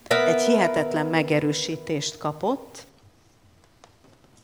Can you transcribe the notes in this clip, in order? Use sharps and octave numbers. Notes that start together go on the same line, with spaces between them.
B3 A#4 B4 E5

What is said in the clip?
egy hihetetlen megerősítést kapott,